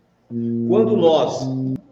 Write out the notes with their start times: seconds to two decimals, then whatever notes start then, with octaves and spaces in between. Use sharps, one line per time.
0.32 A#2
1.40 C3